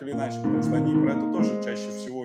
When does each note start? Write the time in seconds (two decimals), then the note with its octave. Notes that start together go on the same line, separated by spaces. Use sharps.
0.12 A#2
0.44 G#2 C3
0.53 A#2 D#3
0.64 A#2 D#3
0.75 C3
0.84 D#3
0.94 G#2 C3
1.06 A#3 D#4
1.38 G#3 C4